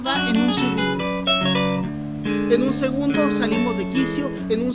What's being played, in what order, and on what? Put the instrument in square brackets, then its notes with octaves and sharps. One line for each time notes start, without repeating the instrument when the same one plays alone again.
[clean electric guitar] E4
F#2 D4 F#4
D4 F#4
G#4
C#3 F#3 F#4 A4
G#4 B4
F#2 B4 D5
C#5 E5
C#3 F#3 C#5
B4 D5
D2
D3 G#3
D2
D3 G#3
F#2 A4 C#5
E3 G#3
F#2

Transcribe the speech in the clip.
va en un segundo. En un segundo salimos de quicio, en un